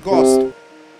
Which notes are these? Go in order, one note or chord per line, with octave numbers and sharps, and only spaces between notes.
C3